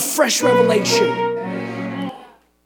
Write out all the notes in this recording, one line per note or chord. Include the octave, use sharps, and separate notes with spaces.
B2 F#3 C#4 B4
A#4
A#2 F#3 C#4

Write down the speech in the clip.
fresh revelation